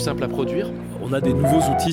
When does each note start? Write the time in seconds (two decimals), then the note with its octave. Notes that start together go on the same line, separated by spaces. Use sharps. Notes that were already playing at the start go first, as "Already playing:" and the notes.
Already playing: A#1 A#2 F3 B4
0.45 C5
1.22 E2 C#3 F#3 B4
1.44 E5
1.47 F5
1.61 G5
1.72 F#5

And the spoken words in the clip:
simple à produire On a des nouveaux outils